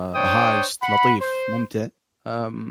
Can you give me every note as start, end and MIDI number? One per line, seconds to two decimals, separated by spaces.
0.15 0.64 62
0.15 0.64 72
0.15 0.64 73
0.15 0.64 79
0.15 0.64 87
0.82 1.13 78
0.82 1.13 83
1.21 1.61 72